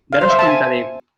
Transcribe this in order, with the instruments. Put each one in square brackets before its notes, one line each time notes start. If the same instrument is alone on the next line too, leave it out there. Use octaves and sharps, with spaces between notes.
[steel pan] F5
C5
E5
A5
G#5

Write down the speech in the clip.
Daros cuenta de,